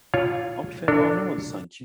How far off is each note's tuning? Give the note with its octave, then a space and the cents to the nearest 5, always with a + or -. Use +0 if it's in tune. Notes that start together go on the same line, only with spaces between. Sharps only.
F4 +0 C#5 +0
D4 +0 A4 +35